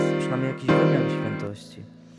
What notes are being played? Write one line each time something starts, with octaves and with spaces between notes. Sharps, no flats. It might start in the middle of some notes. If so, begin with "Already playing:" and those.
Already playing: D#3 G3 C4 F4
D#3 G3 C4 F4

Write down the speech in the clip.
jest przynajmniej jakiś wymiar świętości.